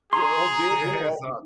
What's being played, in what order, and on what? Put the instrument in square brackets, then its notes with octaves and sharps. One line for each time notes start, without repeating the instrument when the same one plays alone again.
[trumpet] G#4 [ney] A#5 [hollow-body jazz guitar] C6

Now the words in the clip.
Eu, eu odeio É, alto, exato.